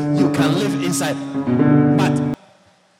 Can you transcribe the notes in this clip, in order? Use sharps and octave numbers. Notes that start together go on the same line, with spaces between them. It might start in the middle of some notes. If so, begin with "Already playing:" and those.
Already playing: D3
C#3
C#3
C#3
B2
D3